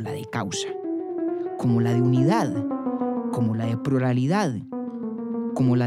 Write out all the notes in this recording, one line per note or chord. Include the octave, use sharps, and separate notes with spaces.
A4
G4
F#4
E4
F#4
F4
E4
F4
F#4
G4
F4
E4
D4
C#4
C4
B3
B3
A#3
B3
C4
B3
A#3
A3
A#3
A#3
B3
F4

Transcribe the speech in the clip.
la de causa, como la de unidad, como la de pluralidad, como la